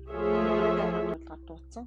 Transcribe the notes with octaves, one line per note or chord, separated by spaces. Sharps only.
F3 A3 F4 G#4 C#5 E5